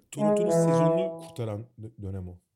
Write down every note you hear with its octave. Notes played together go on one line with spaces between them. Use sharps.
G#3
E3